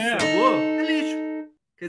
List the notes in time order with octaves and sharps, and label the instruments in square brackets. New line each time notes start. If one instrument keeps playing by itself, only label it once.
[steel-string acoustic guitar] D#4 A4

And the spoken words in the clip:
é. estragou? É lixo. Quer